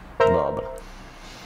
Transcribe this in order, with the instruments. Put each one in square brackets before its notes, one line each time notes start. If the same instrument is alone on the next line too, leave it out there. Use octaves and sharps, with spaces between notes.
[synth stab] A#4 C5 E5 A#5